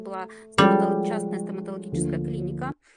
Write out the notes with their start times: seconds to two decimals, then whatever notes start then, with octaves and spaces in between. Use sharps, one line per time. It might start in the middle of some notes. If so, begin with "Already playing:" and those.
Already playing: A3
0.58 F3 G3 G#3 C#4 F#4 A4
1.92 D2 D3 F3 A#3